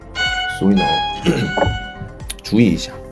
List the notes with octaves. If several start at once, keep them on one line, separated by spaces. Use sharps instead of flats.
F#5
G#5
F#5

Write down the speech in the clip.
所以呢，注意一下，